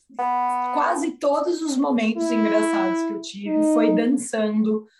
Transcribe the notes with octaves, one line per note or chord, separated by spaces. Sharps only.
B3
E4
D#4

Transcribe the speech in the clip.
quase todos os momentos engraçados que eu tive foi dançando.